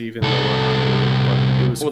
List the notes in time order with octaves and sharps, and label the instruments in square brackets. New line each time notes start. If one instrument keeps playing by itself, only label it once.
[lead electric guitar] C2 A4